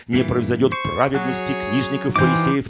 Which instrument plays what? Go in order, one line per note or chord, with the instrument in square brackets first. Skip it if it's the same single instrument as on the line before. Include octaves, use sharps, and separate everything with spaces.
[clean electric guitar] G2 A#2 E3
[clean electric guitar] C5 [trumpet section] C#6
[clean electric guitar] F#3 F#4 [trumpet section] G#4 C#5
[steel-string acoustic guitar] E3 D#4 [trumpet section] F4 G4 C5 [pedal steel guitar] D6 G6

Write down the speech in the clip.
не произойдет праведности книжников, фарисеев,